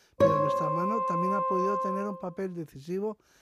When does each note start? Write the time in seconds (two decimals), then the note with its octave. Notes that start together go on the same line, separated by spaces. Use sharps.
0.20 C5 C#5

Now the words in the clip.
pero nuestra mano también ha podido tener un papel decisivo